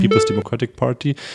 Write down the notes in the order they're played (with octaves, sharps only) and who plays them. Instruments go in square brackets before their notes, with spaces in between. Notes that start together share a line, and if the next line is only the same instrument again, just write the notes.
[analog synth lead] A4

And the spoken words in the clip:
People's Democratic Party,